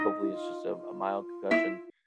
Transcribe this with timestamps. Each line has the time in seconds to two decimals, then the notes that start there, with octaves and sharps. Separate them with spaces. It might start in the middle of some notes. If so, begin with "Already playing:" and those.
Already playing: D#4 D#5
0.21 E4
0.31 F4
0.71 F4
1.51 E4 E5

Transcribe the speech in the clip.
Hopefully it's just a, a mild concussion,